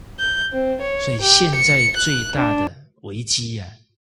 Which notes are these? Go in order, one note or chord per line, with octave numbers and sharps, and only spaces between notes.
G6
C4
C#5
G4
C#7
F#6
D4